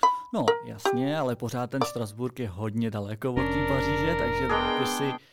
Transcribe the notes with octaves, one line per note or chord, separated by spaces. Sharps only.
B5
A#4
G4
D5
F1 C#4 D4 A#4
G#3 B3 D4 G#4 G5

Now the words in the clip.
No, jasně, ale pořád ten Štrasburg je hodně daleko od té Paříže, takže by si